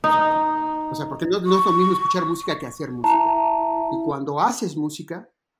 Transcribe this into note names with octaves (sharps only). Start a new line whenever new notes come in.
D#4
C#6
E4 A5 A#5